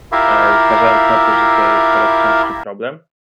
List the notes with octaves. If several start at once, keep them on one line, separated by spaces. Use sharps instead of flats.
E4 F4 G4 A#4 E5 F5